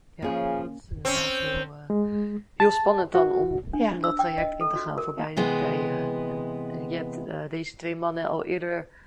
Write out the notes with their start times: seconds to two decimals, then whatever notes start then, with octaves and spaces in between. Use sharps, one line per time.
0.22 C#3 F3 A#3 C#4 G#4
1.05 C4 C#4
1.90 G#3
2.60 A5
3.15 F#4
3.73 D4
4.04 E6
4.19 G5
4.38 D#5
4.61 A4
4.76 F#4
4.98 A#4
5.37 C3 E3 G#3 B3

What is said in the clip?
Ja, dat is inderdaad heel, uh, heel spannend dan om, om dat traject in te gaan voor beide partijen. En, en je hebt uh, deze twee mannen al eerder